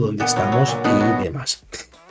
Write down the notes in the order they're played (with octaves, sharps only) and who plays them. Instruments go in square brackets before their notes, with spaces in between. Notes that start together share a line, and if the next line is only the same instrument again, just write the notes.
[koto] A#2 B3
F#3
F#3
A#2
B2 B3
F#3